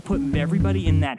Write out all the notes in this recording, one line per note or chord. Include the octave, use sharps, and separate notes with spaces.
C#4
E3
F#2
F#2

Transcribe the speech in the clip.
put everybody in that